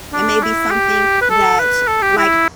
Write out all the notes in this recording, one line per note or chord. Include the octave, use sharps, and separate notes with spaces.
D4
E4
G4
B4
A4
B4
A4
G4
E4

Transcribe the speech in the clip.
It may be something that, like,